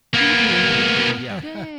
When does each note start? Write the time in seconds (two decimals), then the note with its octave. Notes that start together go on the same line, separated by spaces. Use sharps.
0.14 A#3 B3